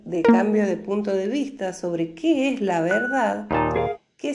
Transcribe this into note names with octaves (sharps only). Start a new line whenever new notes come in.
A#3 A#4
F#6
D#2 A#2 D#4 A5
G#4 A#4 F5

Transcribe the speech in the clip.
de cambio de punto de vista sobre qué es la verdad, que